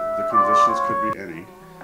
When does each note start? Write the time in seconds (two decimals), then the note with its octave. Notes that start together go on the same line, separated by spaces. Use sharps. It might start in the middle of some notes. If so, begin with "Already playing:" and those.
Already playing: E5
0.31 C4 F4 D5
0.68 C#5